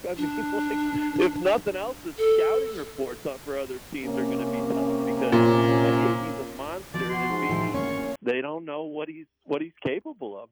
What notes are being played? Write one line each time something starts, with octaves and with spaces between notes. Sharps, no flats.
D4
A4
C3 A#3 C#4
A#2
B2 F3 D5
F#4 C6
G#2
A2 F3
D1 A#3 C#4 C#5 C#6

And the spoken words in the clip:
I mean, like if nothing else, the scouting reports for other teams are going to be tough because a he's a monster, and b they don't know what he's what he's capable of.